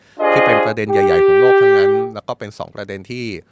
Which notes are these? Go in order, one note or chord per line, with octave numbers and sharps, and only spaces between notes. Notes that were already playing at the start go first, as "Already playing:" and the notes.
D4 F4 G4 G#4 C5 D#5
G4